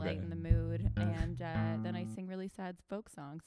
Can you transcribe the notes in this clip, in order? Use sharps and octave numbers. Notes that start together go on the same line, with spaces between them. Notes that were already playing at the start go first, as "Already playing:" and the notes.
Already playing: F#2
A2
A2
G#2
B2
A2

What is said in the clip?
lighten the mood, and uh, then I sing really sad folk songs.